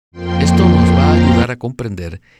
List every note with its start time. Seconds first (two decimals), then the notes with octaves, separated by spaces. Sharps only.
0.12 F2 F3 A#3 G5 C6
0.94 F5 A#5